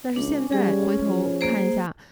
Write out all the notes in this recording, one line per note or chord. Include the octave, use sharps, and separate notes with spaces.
C#2 C#4 D4
G3 G#4
F3
A#3 G#4 C5